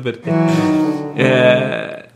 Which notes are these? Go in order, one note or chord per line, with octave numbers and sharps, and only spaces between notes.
E3 F#3
D#3
D3
D3 G#3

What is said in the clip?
per te. Eh,